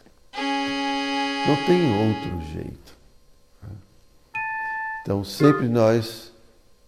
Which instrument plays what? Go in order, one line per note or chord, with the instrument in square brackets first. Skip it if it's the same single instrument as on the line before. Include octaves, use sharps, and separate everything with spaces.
[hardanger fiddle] C#4 G#4
[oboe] A5 [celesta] D#7
[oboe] F4 [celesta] G4 D#6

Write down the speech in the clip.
Não tem outro jeito. Então, sempre nós,